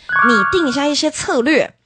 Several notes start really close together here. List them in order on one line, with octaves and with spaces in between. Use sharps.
F#6 G#6 C#6 D6 F6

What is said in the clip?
拟定一下一些策略。